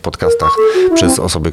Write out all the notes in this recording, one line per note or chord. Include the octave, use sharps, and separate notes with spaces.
A#4
C#6
A4
F#4
E4
C4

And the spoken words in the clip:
podcastach przez osoby,